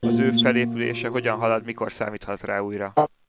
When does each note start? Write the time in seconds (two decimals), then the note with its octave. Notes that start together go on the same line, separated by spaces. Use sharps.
0.03 A#2 A3 A#3 F4 F#4